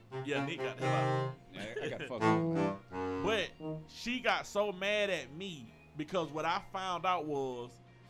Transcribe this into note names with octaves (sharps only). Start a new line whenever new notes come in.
C3
C#3
C3
C3 D#3
A2 E3
G2
F#2
D#3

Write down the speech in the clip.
Yeah, Nick got the hell out of the group. I, I got to fuck on, man. But she got so mad at me because what I found out was